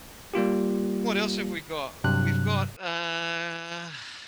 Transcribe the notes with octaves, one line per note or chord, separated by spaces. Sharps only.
G3 A#3 F4 G4
G2 C3 F#3 F#6